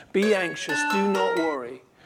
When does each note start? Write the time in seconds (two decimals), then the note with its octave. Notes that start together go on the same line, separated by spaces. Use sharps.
0.22 C#5
0.69 D4
0.90 E6
1.15 A#4
1.37 B5